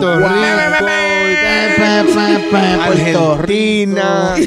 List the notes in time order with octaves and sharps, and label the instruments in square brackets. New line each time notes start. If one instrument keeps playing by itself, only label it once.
[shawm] F#5
[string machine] E4 G#4 D#5 G#5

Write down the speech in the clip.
Puerto Rico. Argentina.